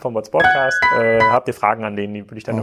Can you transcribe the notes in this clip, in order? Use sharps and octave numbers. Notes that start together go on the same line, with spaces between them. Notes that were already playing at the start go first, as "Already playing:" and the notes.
G#6
F#5 F#6
B5 B6
B5 B6